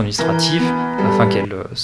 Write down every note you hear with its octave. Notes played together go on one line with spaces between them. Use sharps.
E3 A#4
B3
G3 A4